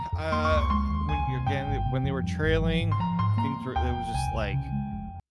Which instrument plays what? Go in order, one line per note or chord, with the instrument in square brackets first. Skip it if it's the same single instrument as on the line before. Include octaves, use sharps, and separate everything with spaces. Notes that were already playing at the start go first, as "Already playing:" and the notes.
Already playing: [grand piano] A#5
[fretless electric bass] F2
[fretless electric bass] A#3 [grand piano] C6
[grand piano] C#6
[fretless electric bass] C#2
[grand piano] C#6
[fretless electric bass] G#3 [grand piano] C6
[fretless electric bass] D#2
[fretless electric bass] C2 [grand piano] G#5
[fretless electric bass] C3
[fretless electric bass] G2 [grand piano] G5
[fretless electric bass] G#1
C3
F2
G2
G#1
F3
G#2
[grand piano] C6
[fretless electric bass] F3 [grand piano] A#5
[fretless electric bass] G#2 [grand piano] C6
[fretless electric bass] A#3 [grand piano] A#5
[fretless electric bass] A#3
[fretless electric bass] D#2 [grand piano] G5
[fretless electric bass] F1
[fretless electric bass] C2 [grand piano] G#5
[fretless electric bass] C2
C#3
G#3
F1